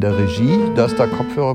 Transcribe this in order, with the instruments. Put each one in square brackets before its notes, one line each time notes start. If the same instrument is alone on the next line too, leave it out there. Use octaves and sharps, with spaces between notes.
[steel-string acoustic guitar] A3 [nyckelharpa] B4
[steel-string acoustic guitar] G#3
[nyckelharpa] A#4
[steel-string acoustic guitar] A3
[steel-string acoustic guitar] A#3 [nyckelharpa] A4
[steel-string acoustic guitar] B3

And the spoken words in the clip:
der Regie, dass da Kopfhörer